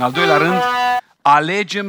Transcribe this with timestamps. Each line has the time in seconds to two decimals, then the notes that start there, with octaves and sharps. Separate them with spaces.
0.13 G4
0.48 B3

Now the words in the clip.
al doilea rând, alegem